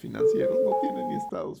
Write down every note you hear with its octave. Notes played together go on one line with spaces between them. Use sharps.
A4
C5
G#5